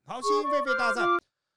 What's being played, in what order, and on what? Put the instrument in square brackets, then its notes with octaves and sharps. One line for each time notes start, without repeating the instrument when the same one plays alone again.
[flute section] G#4 C#6
D5 C#6
C5 D6 F6
F4 D6 F6